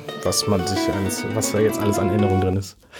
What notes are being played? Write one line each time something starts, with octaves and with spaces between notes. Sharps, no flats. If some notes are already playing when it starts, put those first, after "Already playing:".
Already playing: D#2 D3
D#5
D5
A4
F#4
E4
D#4
B3
B3
C4
C2 B2 C#4
D4
E4
E4
F4
F#4